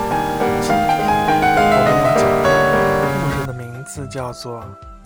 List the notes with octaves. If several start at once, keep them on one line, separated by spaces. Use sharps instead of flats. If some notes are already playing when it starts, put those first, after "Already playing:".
Already playing: G3 A#3 G#5 A5
D#3 G#5
G3 A#3 F#5
D#3 F5
G5
G#3
G#5
D#3 G5
F#5
G#3 F5
E5
D3 D#5
E5
G3 A#3
D3 C#5
G3 A#3
C#3